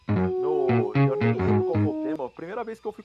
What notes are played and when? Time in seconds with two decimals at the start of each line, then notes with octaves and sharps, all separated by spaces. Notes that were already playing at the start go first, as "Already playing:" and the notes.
0.09 G#2
0.16 F#2 F#4
0.69 A#2
0.95 C#3 G#4
1.21 A#2
1.35 F#2 F#4
1.48 G#2
1.75 G#2 D#4